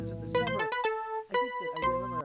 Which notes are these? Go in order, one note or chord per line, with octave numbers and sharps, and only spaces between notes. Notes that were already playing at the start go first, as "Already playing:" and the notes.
Already playing: B1 A2 E3
B4 B5
C5 C6
A4 A5
B4 B5
A4 A5
B4 B5
B5
B1 B2 C5 C6